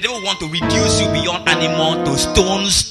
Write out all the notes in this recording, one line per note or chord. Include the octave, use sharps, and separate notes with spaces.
C6
G1 D#2 A2 A3 D#4 E4
F3 B3 D#4 F4